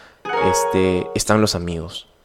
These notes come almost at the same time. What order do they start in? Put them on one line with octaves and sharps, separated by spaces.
G#4 F#5 A#4 C#5 G#5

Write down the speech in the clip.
Este, están los amigos,